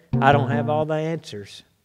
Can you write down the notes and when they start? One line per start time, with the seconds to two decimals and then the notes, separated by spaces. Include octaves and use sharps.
0.13 C3 A#3
0.33 A#2 A#3
0.52 A#3